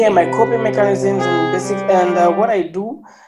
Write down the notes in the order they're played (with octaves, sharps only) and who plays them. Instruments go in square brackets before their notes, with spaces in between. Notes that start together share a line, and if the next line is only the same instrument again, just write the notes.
[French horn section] C3 [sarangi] B4
[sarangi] G#4
G3